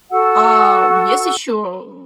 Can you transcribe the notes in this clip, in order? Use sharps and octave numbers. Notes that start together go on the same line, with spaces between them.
F#4 A4 F#5 E6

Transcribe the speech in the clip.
а есть еще